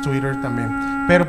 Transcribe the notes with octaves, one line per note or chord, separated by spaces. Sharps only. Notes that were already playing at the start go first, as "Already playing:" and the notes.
Already playing: C#4
C#4